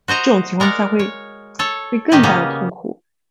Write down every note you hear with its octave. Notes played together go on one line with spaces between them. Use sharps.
F#4 C5 D#5 A#5
G#3 A#4 D5 F#5
C#5
A4 C#5
A2 D#3 G4 D#5 G#5
C#3 A#3 B3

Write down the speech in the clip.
这种情况下会会更加的痛苦。